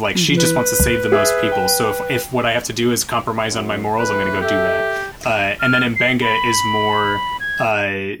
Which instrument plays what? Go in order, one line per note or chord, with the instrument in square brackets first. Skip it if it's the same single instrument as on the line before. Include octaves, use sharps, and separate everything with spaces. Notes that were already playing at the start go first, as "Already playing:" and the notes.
[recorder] B4
[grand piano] G#4 E5
G5
[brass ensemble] F#2
[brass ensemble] F#1 A2 E3 [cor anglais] B4
[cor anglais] G4 [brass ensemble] A4 E5
[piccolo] F6
C7
B5
G#6